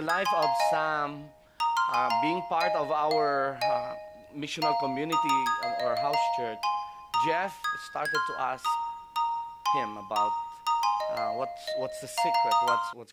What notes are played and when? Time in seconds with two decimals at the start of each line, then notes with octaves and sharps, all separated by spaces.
0.09 D#6 G#6
0.25 G#5 C6
0.42 F5 A#5
0.60 D#5 G#5
1.60 A#5 D#6
1.77 C6 F6
1.94 G#5 C6
2.10 F5 A#5
2.61 D#5 G#5
3.11 F5
3.61 D#5 G#5
4.62 F5 A#5
5.12 A#5 D#6
5.29 A#5 D#6
5.46 D#6 G#6
5.63 F5
5.80 D#5
5.97 F5
6.13 F5 A#5
6.63 G#5 C6
7.14 A#5 D#6
7.64 D#6 G#6
8.05 G#6
8.15 C6 F6
8.65 A#5 D#6
9.16 A#5 D#6
9.66 G#5 C6
10.16 A#5 D#6
10.67 A#5 D#6
10.83 G#5 C6
11.00 D#5
11.17 F5
11.67 D#5
12.18 F5 A#5
12.34 F5 A#5
12.51 A#5 D#6
12.68 C6 F6